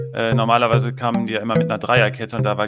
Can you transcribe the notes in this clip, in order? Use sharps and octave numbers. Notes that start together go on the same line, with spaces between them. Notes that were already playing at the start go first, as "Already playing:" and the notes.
Already playing: C3 A#4
C3
C3
G3
E3 B4
C3
C3